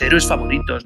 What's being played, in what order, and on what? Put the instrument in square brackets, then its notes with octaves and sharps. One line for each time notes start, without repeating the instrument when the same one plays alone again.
[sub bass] E1 [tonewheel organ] D#2 D#6 [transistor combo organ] A#3 D#4 F4